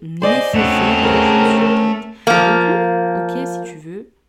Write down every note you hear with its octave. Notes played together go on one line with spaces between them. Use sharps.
C5 D5 D#5 G#5 C6
A3 C4 C#4 F#5
G#4 A#4 B4 C#5
F3 A#3